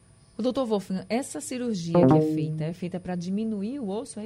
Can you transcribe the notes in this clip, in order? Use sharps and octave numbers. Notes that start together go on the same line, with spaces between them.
F3
C3
D#3